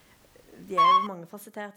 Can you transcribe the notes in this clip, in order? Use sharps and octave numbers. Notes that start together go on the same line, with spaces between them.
C#6
C6
C#6